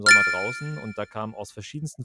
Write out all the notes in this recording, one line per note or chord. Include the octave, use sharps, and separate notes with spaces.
F6 A6 D7